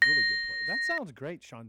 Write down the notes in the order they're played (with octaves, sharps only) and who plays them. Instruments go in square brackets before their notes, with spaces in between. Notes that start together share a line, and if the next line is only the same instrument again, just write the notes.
[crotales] A#6